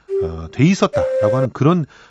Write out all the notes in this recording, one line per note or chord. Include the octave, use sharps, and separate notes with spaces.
G4
D5
C5